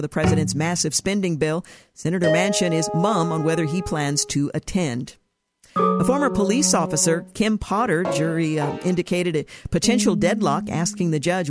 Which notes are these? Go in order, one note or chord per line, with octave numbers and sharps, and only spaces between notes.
F2 A2 F#3
G#4 D#5
F#3 A4 D6 D#6
G#3
C#4 E4 F4 C5 C#5
A3
D#4 G4 A4 A#4
G#3